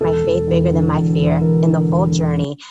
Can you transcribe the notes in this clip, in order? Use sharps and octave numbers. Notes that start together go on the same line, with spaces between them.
E1 A4
E1
E2
D3
E1
E1
E2 A#4
D3
E1
E1